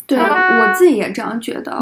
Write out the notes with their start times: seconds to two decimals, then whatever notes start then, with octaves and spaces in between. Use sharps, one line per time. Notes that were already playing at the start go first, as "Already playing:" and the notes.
0.19 E4
0.24 G4
0.29 D4
0.34 F#4